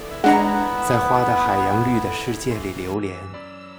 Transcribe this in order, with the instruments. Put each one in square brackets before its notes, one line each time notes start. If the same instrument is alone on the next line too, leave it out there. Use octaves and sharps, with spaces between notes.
[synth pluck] G#3 D4 A#5 [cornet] B3 [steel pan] F#5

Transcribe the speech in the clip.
在花的海洋、绿的世界里流连，